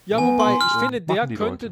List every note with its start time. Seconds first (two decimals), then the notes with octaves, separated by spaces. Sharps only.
0.18 B3 G#5
0.40 C6
0.61 F6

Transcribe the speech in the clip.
Ja, ne? wobei, Und, ich ähm, finde, der könnte Leute.